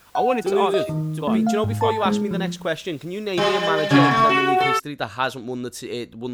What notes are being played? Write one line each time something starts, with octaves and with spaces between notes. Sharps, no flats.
F#5
G4
D#5
D#3
A3
F5
G#2
A5
G#3
F3
G3
C3
A3
F#4
A4